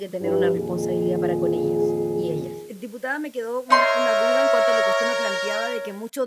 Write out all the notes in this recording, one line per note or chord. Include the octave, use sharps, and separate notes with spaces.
G2 F3 E4 G4 B4
F2 A#2 D#3 G#4
D#4 A#4 C#5 E5 C6